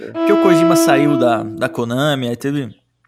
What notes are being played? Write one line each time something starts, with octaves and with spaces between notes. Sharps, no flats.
E4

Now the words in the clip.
tá? Porque o Kojima saiu da, da Konami, aí teve